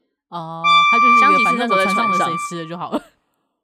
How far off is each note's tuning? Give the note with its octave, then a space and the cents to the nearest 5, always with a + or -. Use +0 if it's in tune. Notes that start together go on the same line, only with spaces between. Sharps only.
D6 +0
D6 -5